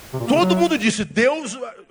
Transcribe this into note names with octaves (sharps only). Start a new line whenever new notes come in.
C3
A#2
A#3
C#3
F#3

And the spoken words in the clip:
Todo mundo disse, Deus